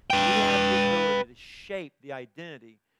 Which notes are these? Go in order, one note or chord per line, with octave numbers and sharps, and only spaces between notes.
B4 G5